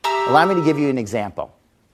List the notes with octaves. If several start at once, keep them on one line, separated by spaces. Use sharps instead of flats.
G4 E5 A#5 E6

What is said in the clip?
Allow me to give you an example.